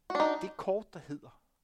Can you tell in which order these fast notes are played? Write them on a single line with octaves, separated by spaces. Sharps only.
F#4 D4 D#4